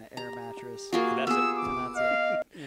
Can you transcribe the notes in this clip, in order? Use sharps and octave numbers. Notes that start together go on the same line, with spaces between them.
G4 A#5
A#3 F4 F#4 G#4
B3 G#4 E6
D6
D#5 F5